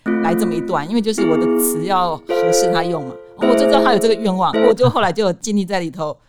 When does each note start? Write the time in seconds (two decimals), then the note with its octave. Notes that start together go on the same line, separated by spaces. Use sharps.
0.06 A3 C4 F4
1.18 B3 E4 G#4
2.29 F4 A4 C5 F5
3.41 A3 E4 G#4 C5 E5
4.53 A3 E4 A4 C5 E5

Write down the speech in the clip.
来这么一段，因为就是我的词要合适他用嘛，然后我就知道他有这个愿望，我就后来就尽力在里头。